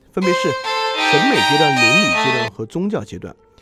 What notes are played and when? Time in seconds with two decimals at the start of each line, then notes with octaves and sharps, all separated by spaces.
0.22 C5
0.64 A4 C5
0.96 D#4 G4
1.33 G5 A#5
1.76 D#5
2.15 A3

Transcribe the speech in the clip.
分别是审美阶段、伦理阶段和宗教阶段。